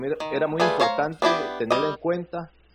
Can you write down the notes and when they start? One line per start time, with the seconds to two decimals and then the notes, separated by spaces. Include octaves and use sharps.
0.20 D#3
0.60 G3 A3 F4 G#4 B4
0.80 C5 C#5 F5 A5 A#5
1.22 B3 D4 E4 G4
1.71 G3 D#5